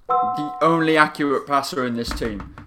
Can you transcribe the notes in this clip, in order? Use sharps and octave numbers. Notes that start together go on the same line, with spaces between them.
B4 F#5 C6 E6